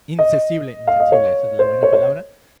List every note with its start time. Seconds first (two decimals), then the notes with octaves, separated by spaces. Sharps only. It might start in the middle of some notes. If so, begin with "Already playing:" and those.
0.19 D#5
0.87 F5
1.00 D#5
1.12 C#5
1.59 C5
1.83 C#5
1.93 C#5